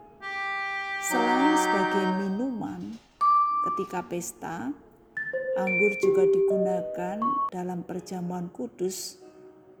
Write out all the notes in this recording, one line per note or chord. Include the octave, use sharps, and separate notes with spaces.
G4
F#3 D#4 G6
D6
A6
C5
D7
G4
D#5
C#6